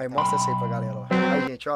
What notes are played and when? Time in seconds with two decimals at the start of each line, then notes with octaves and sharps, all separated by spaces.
0.17 B1 G5 B5
1.11 F#3 C4 B4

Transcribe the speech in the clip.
Aí mostra essa aí pra galera, ó. Aí, gente, ó.